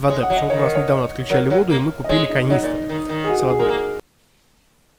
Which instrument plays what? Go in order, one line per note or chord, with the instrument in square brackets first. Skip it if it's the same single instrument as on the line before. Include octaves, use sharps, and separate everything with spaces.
[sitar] G#3 [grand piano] C#5
[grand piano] F#5
[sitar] F#3
[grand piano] D#5
[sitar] D#3 [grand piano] C#5
[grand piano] A#4
C#5
[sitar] F#3 [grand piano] A#4
[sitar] F#3
A#3
[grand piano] D#5
[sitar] G#3 [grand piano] C#5
[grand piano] D#4
[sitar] F#3 [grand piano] D#4
[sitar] A#2
D#3
D#3
[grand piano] G#4
F#4
G#4
G#4
[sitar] G#3 [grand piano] A#4
[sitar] A#3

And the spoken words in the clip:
вода. Почему-то у нас недавно отключали воду, и мы купили канистры с водой.